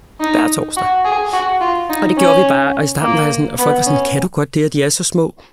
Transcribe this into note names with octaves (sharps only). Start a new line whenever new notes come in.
D#4
F#4
G#4
F#4
F4
D#4
C#4
A#3
B3
C#4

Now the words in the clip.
Hver torsdag. Og det gjorde vi bare, og i starten var jeg sådan, og folk var sådan, kan du godt det, at de er så små?